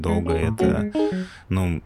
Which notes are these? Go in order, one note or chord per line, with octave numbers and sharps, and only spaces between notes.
G#3
C#4 G#4
A2
F#3 A3 C#4 F#4
G#3
D#4 G#4
F#3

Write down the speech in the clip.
долго, это, ну,